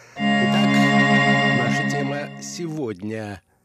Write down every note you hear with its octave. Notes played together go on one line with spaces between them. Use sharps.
C#3 G#3 C#4 F5 A#6